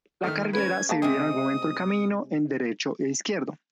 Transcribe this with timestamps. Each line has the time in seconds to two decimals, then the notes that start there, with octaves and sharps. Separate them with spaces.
0.24 D#3 A3 D#5 F6
0.53 C#4 B4 G#6
0.89 C#3 A#3 A5
1.02 C3 G#3 C4 D#6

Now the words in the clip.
La carrilera se divide en algún momento el camino en derecho e izquierdo.